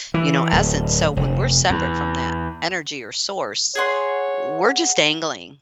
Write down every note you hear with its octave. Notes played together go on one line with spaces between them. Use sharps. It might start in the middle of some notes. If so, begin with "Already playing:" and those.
E3
D1
F1
E2
G#4 C#5 F#5 C6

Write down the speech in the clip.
you know essence. So when we're separate from that energy or source we're just dangling.